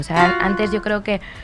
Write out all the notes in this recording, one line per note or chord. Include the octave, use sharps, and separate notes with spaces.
F4 F#4